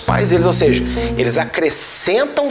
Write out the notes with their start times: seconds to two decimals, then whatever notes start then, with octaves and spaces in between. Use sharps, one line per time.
0.08 B1
0.37 B1
0.67 B2
0.97 A#3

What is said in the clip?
pais deles, ou seja, eles acrescentam